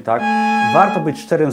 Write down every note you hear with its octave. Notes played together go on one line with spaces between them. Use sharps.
A3 G#5